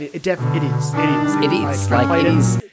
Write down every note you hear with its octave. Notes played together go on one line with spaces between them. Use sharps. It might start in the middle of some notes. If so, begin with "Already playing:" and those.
B2 D3
D#3 D4
G3
G2
C#4
A#2 F#3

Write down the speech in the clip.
it, it definitely it is. It is. It is I like played it is.